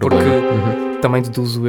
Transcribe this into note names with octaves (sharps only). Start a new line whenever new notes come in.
B3 C4 G4 G#4 C5